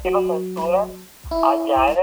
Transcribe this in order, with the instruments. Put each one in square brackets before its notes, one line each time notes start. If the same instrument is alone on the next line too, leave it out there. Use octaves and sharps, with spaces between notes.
[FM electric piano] F#3
E4